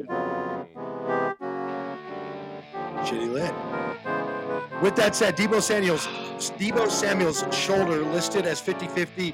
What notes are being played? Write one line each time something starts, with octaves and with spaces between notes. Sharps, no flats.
F2 C#3 F#3 B3 F4
C3 E3 G#3 B3
G4
C#3 F#3 A#3 C#4 F#4
F#2 D3 G3
D#2 D3 F3 G4
G4
G#4
D#2 C#3 F3 G#3 B3 A4
A#4
C#3 E3 G#3 B3 C5
C5
B4
C3 F3 A3 C4 C5
A2 F3 A3
C#3 F#3 A#3
F#2 D3 F3 G#3 C#4 B4
A4
G#4
D2 C#3 F#3 G4
G4
F#4
F4
A2 E3 A3 F#4
A4
A#4
B4
C#3 F#3 A3 C#4 D5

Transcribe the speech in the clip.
another game. Shitty lit. With that said, Deebo Samuels, Deebo Samuel's shoulder listed as 50-50.